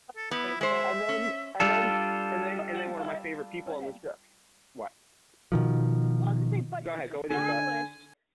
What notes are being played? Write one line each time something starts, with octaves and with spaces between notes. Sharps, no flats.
A4
B3 E4
G#3 C5 E5
C#4
G3 D4 F4 A4
B2 D#3 F3
D3 G#5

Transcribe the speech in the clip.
thought the same thing. And then and then and then okay, and then one but, of my favorite people on the show. What? Well, I was going to say, but go ahead, go established.